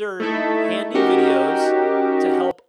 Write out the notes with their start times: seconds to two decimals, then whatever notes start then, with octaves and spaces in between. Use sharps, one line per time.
0.20 A3 D#4 E4 A4 E5
0.94 C#4 D#4 F#4 G4 A#4